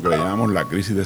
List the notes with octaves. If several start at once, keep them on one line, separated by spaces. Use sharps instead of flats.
D#6
E5
C#6